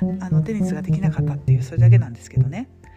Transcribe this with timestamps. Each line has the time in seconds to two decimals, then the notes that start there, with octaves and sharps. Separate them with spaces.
0.02 F#3
0.31 D#3
0.60 F#3
0.89 D#3
1.04 D#3
1.18 D3
1.48 C3
1.78 A#2
2.37 C3